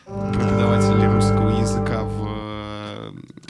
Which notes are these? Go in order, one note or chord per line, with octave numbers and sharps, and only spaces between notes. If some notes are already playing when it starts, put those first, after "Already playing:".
G#1 D3 G3